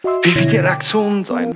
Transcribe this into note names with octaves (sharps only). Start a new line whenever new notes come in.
F#4 D#5 E5 C6 E6
B2 D3 E4 C#5 G#6 A#6
G5 D6
B3 A#4 F5